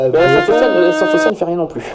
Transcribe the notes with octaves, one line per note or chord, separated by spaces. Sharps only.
F4
D#4